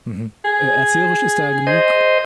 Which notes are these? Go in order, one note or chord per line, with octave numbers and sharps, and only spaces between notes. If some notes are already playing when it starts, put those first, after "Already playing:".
G#4
C5 D#5